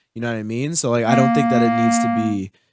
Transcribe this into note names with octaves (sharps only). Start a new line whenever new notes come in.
A#3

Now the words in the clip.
You know what I mean? So like, I don't think that it needs to be